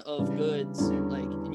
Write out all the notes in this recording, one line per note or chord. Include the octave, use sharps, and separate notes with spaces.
C#3 E3 G3 D4
E2 D3 G3 C#4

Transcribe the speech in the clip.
of goods like and